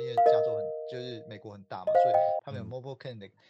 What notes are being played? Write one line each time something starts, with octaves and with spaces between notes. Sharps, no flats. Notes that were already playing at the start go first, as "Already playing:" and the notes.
Already playing: A#4
F5
A#4 D#5
D#5
C5 F5
D#5 G5